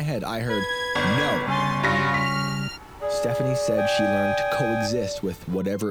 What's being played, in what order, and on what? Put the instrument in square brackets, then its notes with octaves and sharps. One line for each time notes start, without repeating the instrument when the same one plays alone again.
[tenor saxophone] B4 [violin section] G#6
[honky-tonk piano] G1 [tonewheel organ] D5 G6
[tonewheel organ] C#3 G3 [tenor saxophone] C#4 [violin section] G#5 C6 A6
[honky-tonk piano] G2 A#6 [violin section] F4 F#4
[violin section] F6 [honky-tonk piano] B6
[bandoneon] G#4 [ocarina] D5
[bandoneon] G5 G#5 D#6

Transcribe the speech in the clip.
head, I heard, No. Stephanie said she learned to coexist with whatever